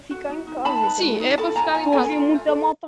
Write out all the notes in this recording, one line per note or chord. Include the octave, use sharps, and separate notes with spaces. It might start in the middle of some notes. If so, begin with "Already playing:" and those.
F#4
D#4
D#4
D#4 A5 B5
B4
F#4
D#4
A4 A5 B5
F4 G#5 A#5
F4 G#5 A#5
A4 G#5 A#5
F4
F4
A4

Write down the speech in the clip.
ficar em casa Tipo Sim, também. é para ficar em a casa. ver também. muita malta